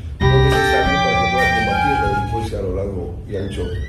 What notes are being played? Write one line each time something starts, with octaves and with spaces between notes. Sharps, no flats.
C2 F2 G4 B5 A#6
C4 A4 G5
F3 C#5 D6 B6
A#6
G#5 F6
A2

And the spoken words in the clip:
lo necesario para que pueda combatir la delincuencia a lo largo y ancho